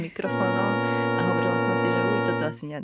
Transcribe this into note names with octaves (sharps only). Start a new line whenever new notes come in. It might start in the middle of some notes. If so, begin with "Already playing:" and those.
A#2 B3 C#4 A#4